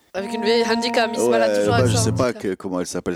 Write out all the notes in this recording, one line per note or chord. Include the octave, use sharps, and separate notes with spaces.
A#3
F2 A2